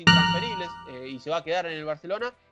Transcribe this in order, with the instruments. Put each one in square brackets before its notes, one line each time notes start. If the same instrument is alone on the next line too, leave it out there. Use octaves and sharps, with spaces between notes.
[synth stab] G#1 F2 A#5 D6 F6 F#6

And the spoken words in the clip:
intransferibles eh, y se va a quedar en el Barcelona.